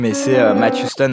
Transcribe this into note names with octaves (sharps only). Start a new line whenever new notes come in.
C#4
D4
C4
B3
C4